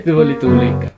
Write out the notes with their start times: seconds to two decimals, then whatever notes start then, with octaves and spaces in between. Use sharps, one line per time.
0.16 A#3
0.45 F#2 C#3 B3